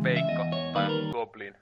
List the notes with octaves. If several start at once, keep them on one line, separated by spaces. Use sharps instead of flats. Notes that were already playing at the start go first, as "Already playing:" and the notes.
Already playing: C#3 E3 G#3
E5
E2 D#5
C#5
D#3 G3 A#3 B4
A#4